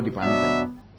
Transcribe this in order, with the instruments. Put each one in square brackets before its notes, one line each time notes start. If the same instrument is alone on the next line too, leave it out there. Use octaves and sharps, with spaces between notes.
[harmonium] B2 F#3 D4 [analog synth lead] B3 [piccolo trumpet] E5